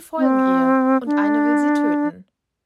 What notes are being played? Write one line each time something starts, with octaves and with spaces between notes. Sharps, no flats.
C4
D4